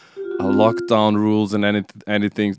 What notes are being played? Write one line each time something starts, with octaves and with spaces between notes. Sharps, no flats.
G4
F4
F#4
C4
F4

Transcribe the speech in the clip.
uh, lockdown rules and any anything.